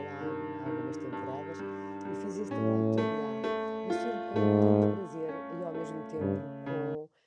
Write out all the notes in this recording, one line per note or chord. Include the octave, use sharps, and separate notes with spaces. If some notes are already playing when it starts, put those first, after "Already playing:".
Already playing: G2
D#3
D#3
G2
G3
G3
A2 C#4
A3
A3
F4
G#2 A3
A3
C#4
A3
G2 C#3
C#3